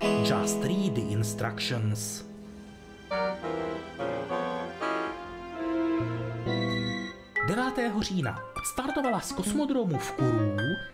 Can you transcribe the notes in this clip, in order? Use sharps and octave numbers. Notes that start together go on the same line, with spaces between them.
E3 G#3 B3 B4 C#5
F#3 A#4 D5
G2 E3 C4 F4 A#4 E5
A#2 C#3 F3
F2 F3 B3 C#5
C#4 E4 F#4 G4 A4 D#5
E4 A#4 C5
A#2
A#2 G3 B3 E4 C#6 B6
G#4 E6 B6
F6
C5
D6
G5
E5
C#4
G#3
G4
D#4
C#5
G6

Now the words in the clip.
Just read the instructions. 9. října odstartovala z kosmodromu v Kourou